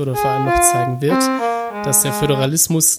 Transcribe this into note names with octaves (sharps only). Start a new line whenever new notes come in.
G#4
F4
C4
A#3
G#3
G#3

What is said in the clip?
oder vor allem noch zeigen wird, dass der Föderalismus